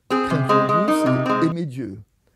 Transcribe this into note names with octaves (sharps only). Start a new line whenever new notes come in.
C4 G#4
C3
G#3 C4
G#3
D#4 A#4
C3
G#3 C4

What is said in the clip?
Craindre Dieu, c'est aimer Dieu.